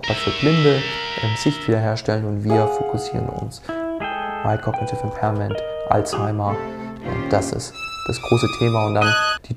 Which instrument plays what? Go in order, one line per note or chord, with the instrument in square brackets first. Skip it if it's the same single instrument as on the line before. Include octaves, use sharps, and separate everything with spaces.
[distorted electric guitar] A#4 E5
[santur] G#4 F5 F#5
[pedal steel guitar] E4
G#3 G#4 A4 G5
F#6
B4 G5
A#4 D#5
G3 F4 G4 G#4
[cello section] C3 A3 A4
A#2 D#3 C#4 F4 G4 C5
[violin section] E6
D6 D#6
[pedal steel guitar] D#5 [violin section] A5 F#6 G#6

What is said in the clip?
bei für Blinde ähm, Sicht wiederherstellen und wir fokussieren uns Mild Cognitive Impairment, Alzheimer, das ist das große Thema. Und dann die